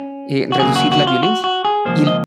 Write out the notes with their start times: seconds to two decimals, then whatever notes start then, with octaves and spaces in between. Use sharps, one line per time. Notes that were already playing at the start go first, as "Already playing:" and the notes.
Already playing: C#4
0.52 F#4
0.59 D#2 C#3 F#3 A#3 G#4
0.76 F#4
0.92 F#4
1.07 F4
1.23 F#4
1.44 F#4
1.65 G#4
1.85 C#2 C3 F3 A#3 C5
2.07 D#5